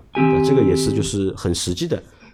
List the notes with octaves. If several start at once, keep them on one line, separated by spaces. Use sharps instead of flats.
D#3 C4 G4 G#5